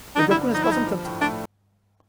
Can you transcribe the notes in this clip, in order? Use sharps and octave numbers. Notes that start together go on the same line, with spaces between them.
D4
D3 D#4
E4
G2
F3 D#4
E4
G2 D#4
F3
A2
A3 D4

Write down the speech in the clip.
Այդ դեպքում ես կասեմ չեմ ծախում։